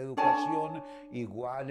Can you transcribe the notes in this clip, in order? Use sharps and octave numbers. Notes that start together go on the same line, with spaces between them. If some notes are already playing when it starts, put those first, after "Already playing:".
D4 C#5 G#5 A5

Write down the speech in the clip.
educación, igual